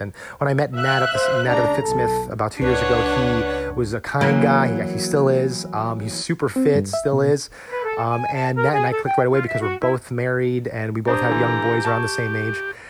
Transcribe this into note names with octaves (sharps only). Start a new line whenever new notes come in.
E5 F5 F#6
C5
C#2 C#3 D4 A#5
B1 A4
C#2 D4 B4 C#5 F#5
E3 F#3 A#3
C4
G2
E5
B2
B4
A4
G#5
A5
A#4
G#4
A4
G5
F4
E5
F#4
E4
D4 G4 C5 A#5 D#6
D3 E3
A5 C#6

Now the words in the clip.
And when I met Nat at the, Nat at the Fitsmith about two years ago, he was a kind guy. He, he still is. Um, he's super fit, still is. Um, and Nat and I clicked right away because we're both married and we both have young boys around the same age.